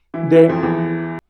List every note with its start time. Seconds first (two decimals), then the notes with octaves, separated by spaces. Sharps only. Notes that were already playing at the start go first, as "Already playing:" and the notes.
0.14 E3 E4
0.35 E3 E4
0.49 F2 F3
0.63 E2 E3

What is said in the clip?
de